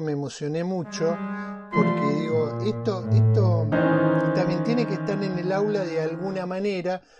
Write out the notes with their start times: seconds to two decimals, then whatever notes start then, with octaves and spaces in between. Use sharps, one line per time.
0.85 G3 G#3
1.72 E3 F3 G3 A3 C6
2.30 A#2
3.01 A2
3.72 D#3 E3 C#4 D#4 C5